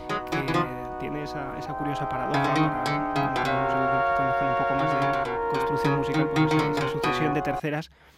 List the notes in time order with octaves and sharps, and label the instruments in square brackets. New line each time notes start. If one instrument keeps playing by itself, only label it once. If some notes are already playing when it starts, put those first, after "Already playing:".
Already playing: [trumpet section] B3 D#4 F#4
[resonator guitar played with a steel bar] F#3 G#3
E3 F#3
E3
D#3 F3
[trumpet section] D#4 G#4 C5 E5 G5
[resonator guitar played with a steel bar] C#3
D3
D#3
D3
C#3
B2
[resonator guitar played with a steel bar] C3 [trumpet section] F#4 A#4 C#5 F5
[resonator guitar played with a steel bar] D#3
D3
C#3
C3
[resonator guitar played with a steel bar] B2 [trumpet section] C#4 F4 A#4
[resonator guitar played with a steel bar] C3
C#3
D#3
D#3
D#3
D3
C#3
C3
[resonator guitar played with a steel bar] B2 [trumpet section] F4 G#4 C#5 F#5